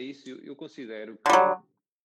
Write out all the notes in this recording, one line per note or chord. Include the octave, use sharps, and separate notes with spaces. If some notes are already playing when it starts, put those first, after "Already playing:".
D3 F#3 G3